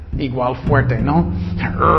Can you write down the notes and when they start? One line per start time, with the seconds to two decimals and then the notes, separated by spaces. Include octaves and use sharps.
0.13 C#3
0.64 A#1 B2
0.99 G2 F3